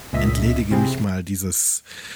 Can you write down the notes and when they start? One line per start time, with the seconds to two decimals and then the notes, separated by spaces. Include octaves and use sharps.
0.13 C#2 A#2 D#5 E5 B6
0.71 C3 C4 E4 G#4